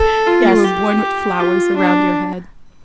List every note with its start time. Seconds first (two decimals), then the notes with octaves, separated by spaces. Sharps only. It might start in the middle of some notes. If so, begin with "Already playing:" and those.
Already playing: A4
0.27 F4
0.64 G4
1.40 F4
1.76 D4